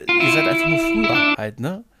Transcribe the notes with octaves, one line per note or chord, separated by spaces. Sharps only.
F4
E4
E4
D4